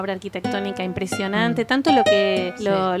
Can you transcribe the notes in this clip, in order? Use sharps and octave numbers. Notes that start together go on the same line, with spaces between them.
B3
F5
G5
D#5
B3